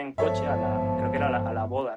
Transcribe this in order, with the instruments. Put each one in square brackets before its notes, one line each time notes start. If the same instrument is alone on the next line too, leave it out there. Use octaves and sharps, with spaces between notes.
[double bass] G#1 B3 [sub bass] G2 [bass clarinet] F3 [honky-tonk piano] A4 C#5 E5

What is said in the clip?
en coche a la, creo que era la- a la boda,